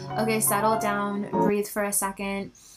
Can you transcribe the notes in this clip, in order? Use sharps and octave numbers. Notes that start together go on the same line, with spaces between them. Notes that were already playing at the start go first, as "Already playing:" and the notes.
Already playing: C#3 F#3
F#5
C6
A5
F5
F3 A3 C#4 A#5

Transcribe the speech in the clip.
okay settle down breathe for a second